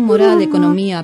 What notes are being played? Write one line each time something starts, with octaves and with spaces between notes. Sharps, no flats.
A4
G4
F4
D#4
D4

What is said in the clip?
moral, economía,